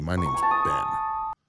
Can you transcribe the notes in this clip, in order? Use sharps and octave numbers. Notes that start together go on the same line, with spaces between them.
C#6
A#5
G#5
A5
D#6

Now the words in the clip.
My name's Ben.